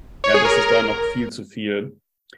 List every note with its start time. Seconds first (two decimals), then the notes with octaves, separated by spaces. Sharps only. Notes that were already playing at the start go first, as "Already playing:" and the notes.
0.24 C#5
0.34 G#4
0.45 A#4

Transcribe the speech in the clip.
ja, dass es da noch viel zu viel